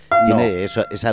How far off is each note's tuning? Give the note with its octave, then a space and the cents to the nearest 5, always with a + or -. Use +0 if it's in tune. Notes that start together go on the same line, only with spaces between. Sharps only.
F5 -35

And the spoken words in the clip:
tiene esa